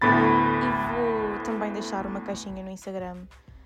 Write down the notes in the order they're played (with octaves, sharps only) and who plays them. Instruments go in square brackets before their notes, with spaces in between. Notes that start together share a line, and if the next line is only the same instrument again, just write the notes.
[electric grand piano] D2 A2 B3 B5 A6